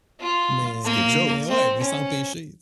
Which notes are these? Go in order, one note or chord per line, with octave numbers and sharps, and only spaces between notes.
F4
A#3
C4
C#4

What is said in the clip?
Mais, C'est quelque chose. Mais ouais, mais sans péché.